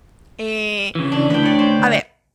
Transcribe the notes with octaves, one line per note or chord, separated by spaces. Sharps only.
C#3 E3
D4
D2 B4 G5
C#5 D5
C5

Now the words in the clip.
Eh, a ver,